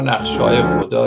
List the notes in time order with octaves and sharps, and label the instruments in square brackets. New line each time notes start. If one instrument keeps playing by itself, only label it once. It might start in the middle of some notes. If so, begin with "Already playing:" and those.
[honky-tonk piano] D2
C#3 F3
D2
D3 F3 A3 C#4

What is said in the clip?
نقشه خدا